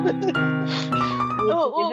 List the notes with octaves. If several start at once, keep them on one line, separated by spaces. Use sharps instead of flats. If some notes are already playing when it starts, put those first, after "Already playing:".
Already playing: C3 E3
C3 D#3 F6
B2 E6
D6
C#6
D6
D#6
D6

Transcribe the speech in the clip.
We'll Oh, see oh.